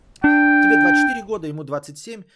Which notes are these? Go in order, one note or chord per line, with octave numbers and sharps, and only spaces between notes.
D4 G5